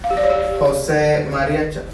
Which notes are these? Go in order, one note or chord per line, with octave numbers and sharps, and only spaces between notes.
F5
G4
D5
C#5
G4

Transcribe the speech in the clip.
José María.